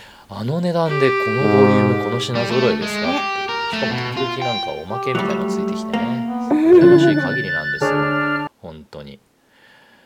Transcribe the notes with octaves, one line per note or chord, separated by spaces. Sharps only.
G4
G#2
G3
A3
G#3
G4
A#4
A3
B2
F4
G5
G4
F#3 G3 A3
A#3
B3
D3 F3 C#4 F#6 A6
D3 D4 G#4 C#5 F6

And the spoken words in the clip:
あの値段でこのボリュームこの品揃えですか、ね。っていう。しかも時々なんかおまけみたいなのついてきてね。羨ましい限りなんですよ。本当に。